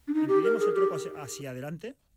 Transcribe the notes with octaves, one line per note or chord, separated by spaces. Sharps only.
D4
D#4
G4
A#4
G#4
G4